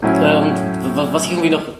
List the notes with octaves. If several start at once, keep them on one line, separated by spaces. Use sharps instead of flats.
A2 F#3 C#4 E4